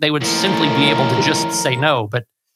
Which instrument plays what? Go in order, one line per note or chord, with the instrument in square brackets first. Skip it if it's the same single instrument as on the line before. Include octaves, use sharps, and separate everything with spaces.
[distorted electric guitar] D#2 F3 [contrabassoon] E3 [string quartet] A3 A#3 C#4 [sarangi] A#4